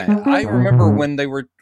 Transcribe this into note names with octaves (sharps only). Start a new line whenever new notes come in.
G#3
C#4
G#2
B2
B2
G#2